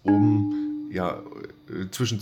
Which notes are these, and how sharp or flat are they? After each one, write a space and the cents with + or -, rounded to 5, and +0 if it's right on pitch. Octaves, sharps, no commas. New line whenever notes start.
D4 +30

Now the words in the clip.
um ja, äh, zwischen